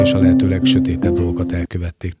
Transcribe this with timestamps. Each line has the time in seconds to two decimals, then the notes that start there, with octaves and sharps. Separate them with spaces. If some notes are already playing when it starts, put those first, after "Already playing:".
Already playing: C3 D5
0.21 C3
0.62 C3
1.03 F3